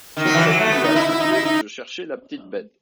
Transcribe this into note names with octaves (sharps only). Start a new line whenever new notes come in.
D#3
F#3
E3
F#3
A3
B3
D#4
E4
E4
D#4
E4
D#4